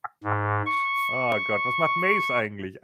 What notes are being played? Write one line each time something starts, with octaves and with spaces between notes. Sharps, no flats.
G#2
C#6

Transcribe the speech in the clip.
oh Gott, was macht Mace eigentlich?